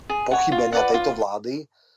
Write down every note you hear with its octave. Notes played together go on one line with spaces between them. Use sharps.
G#4
C#5 F#5
F4
B4 D5 F#5
F4